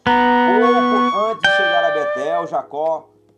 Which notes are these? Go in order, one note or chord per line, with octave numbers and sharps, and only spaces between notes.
B3 A#5
C#6
D5 G5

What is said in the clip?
Pouco antes de chegar a Betel, Jacó